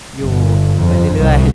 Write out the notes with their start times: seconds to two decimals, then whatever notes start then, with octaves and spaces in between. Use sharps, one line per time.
0.21 G1
0.79 F2
1.16 C2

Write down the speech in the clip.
อยู่ไปเรื่อย